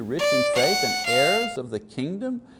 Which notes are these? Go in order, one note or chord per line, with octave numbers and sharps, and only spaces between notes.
D5
F#5
F5